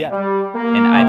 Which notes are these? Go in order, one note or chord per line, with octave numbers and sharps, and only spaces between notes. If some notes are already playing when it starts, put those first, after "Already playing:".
G3
A#3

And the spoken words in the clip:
Yeah. And I